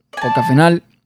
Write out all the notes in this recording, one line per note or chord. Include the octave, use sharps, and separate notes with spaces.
D5 G#5 A5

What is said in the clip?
porque al final